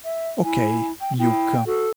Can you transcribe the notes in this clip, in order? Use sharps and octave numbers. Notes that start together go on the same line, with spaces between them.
E5
E4 G#5
G5
E4 G5
F#4 A4